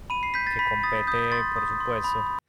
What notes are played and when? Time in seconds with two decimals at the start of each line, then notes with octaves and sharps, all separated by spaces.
0.10 B5 D#7
0.23 C7
0.34 G6 B6
0.47 A6
0.59 B5 B6
0.83 D#6 A6
1.07 D#6 G6
1.32 C6 A6
1.56 D#6
1.80 C6
2.04 B5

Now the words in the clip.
que compete, por supuesto.